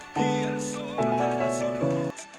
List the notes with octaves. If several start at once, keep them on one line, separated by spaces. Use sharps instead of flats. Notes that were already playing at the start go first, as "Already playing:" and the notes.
D3 G#3 B3 F#5 A5
B2 A3 E5 G#5
G#5
D5 F#5
C#5 E5
D5
C#3 E3 B3 C#5